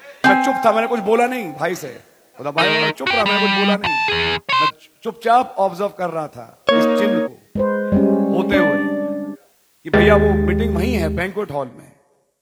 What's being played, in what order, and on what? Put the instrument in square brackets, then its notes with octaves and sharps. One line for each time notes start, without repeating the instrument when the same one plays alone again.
[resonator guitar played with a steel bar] C4 G#5
[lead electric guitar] D#4 A#4
F#4 G5
G3
D#2 A5
E2 G#4
C#5 C6
[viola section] A#3 D#4 [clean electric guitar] C#5
[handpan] G#3 B4 C5
G3 G#3 C#4
D4 D5
[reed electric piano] D#2 G#3 G4 A6